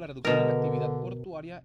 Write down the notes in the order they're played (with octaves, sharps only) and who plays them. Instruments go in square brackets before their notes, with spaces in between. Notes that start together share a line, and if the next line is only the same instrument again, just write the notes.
[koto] B2 A#4 [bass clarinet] D3